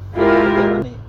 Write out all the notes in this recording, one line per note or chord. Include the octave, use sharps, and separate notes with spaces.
G#3 E4 F4 G4 A#4